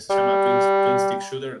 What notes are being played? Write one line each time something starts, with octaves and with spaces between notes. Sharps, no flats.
G3